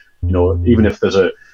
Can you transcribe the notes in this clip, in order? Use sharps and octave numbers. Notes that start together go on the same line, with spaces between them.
F2